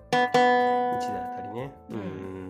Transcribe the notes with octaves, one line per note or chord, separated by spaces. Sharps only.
B3
B3